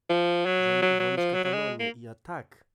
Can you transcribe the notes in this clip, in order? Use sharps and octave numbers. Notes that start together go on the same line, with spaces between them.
F3
F#3
F#3
F#3
F3
F#3
F#3
G#3
A#3